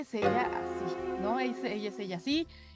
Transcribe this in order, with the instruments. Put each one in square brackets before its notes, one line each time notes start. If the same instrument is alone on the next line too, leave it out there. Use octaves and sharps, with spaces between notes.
[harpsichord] G2 C#4 F#5 [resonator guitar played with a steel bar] F3 G#3 F4 [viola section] C4 F#4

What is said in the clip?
es ella así, ¿no? Ella es, ella es ella así,